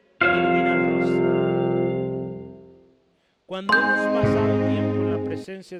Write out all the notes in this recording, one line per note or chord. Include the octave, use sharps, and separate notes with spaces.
C2 F2 C3 F4 C5 C#5 F5
G#3 C4 D#4 C6 G6
G#2